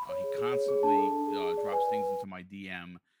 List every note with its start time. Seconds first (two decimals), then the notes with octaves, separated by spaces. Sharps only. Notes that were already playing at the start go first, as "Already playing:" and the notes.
Already playing: B5
0.09 C#5
0.24 G#4
0.38 G#4
0.53 C#5
0.68 G#4
0.83 D4 A5
0.98 A4
1.12 D4
1.27 G#4
1.43 G#4
1.57 D5
1.72 B4 G#5
1.88 B4
2.03 B4